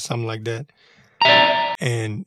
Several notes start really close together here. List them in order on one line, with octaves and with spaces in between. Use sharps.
A#5 E5 D5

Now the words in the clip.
something like that. And